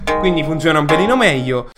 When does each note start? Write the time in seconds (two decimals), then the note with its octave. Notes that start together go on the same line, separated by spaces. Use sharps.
0.07 D#3 G#3
0.89 D#3 G#3 C#4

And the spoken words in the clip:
Quindi funziona un pelino meglio.